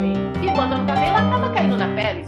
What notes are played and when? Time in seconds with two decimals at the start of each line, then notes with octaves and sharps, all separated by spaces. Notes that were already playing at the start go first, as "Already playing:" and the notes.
Already playing: G3
0.15 C3
0.34 F2
0.47 G5
0.55 C4 A5
0.76 G3
0.88 F5
0.96 D3 G5
1.06 F5
1.16 G2 D#5
1.37 A#3
1.58 G3
1.79 C3